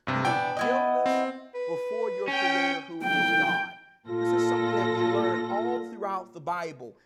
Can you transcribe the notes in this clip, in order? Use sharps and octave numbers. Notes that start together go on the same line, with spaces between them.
G2 C3
E3 B3 D4 G5
B3 E4 D#5
C4
B4
C#4 G5 G#5
G5
A#2 F4 A4 A#6